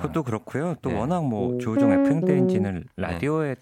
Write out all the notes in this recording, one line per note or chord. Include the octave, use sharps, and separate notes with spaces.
B2
C#4
F#3